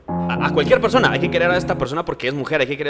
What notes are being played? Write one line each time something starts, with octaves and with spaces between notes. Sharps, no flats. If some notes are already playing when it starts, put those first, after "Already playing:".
F2 G#5
D3 F3
E2
C#3 F3
E2
C#3 E3